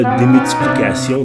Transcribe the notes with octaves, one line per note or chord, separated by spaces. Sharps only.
B3
B2 C4
C#4
B3
D#4
C3 D4